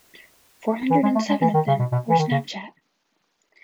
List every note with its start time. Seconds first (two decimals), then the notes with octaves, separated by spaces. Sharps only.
0.90 E3
1.03 G#3
1.15 A3
1.29 G#3
1.41 E3
1.54 D#3
1.67 C#3
1.79 B2
1.92 B2
2.09 E3
2.19 D#3
2.31 C#3